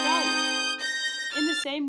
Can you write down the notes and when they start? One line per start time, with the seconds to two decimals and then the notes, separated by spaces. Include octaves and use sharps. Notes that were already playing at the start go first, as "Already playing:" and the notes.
Already playing: C4 D#4 A4 D#6 G6
0.81 G6 A#6
1.32 F6 A6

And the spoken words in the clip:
value. In the same